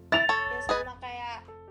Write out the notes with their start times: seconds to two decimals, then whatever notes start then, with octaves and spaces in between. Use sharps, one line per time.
0.12 E4 A6 F7
0.29 A4 C#5
0.69 G#4 B4 D#5